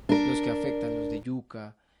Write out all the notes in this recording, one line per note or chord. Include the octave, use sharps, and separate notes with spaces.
D4 A#4